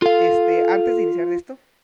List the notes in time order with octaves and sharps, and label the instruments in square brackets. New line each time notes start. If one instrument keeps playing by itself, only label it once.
[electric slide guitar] F4 F5 [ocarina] A4